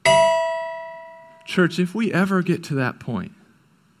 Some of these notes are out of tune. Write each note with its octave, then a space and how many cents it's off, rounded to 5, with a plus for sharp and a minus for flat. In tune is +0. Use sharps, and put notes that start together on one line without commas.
E5 +0 B5 -30